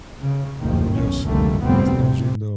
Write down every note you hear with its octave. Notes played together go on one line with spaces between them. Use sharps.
C#3
F#1 D2 A#2 D#3 F3
B1 B2 C#4
F1 C#2 D3 G3 A3 A#3
F1 D2 A2 G3 B3 C4
C3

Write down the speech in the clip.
Oye, Dios, ¿y por qué estamos viendo